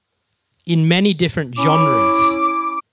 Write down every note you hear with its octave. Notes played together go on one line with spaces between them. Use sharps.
C#4 E4 D6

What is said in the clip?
in many different genres,